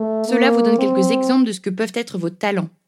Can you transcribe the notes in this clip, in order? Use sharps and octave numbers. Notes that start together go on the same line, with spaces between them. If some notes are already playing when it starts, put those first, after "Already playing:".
Already playing: A3
A#3
C4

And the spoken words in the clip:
Cela vous donne quelques exemples de ce que peuvent être vos talents.